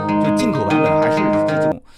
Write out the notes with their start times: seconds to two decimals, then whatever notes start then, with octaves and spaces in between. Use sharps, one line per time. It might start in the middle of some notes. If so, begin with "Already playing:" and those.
Already playing: G#2 D#3 D#4
0.09 G#3
0.24 G#3
0.39 G#3
0.55 D#4
0.70 D#3 D#5
0.86 G#3
1.02 D#3
1.17 G#3
1.33 G#2
1.48 D#3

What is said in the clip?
就进口版本还是这这种，